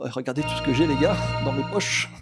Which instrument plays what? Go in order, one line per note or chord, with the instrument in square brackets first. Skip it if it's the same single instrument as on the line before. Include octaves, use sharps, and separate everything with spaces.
[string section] A#1 D#4 F6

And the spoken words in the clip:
euh, Regardez tout ce que j'ai, les gars, dans mes poches.